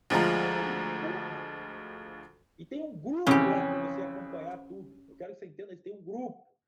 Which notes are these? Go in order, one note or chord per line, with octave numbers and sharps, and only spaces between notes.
D2 F3 G#3 F4 A#5
F2 C#3 E3 C#4 G4